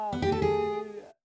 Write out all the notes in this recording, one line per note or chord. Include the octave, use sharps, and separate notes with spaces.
B3
G4
A4
G#4